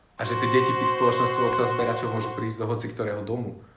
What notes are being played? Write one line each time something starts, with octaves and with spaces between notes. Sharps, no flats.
F#4 C5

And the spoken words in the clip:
A že tie deti v tých spoločnosti otca zberačov môžu prísť do hoci ktorého domu.